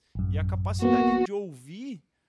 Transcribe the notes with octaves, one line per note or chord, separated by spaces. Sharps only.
A1 F#2
A#3 B3 F#4